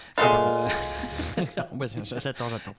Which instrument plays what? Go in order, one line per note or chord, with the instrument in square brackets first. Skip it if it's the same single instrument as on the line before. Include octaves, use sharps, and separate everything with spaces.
[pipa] G#3 A3 F4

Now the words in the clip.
Ah. Euh, j'attends, j'attends.